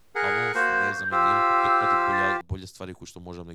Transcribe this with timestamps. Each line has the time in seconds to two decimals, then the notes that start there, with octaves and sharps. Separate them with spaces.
0.15 G#4 A#4 F#5
0.55 A#3 F#4 C5 G6
1.12 F4 G4 C5 E6
2.12 A6